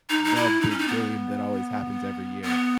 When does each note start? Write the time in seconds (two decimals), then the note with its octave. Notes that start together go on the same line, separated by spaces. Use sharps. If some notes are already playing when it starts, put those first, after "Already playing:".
0.09 D#4
0.24 D#4
0.36 E4
0.61 D#4
0.70 C#4
0.78 D#4
0.87 B3
2.43 B3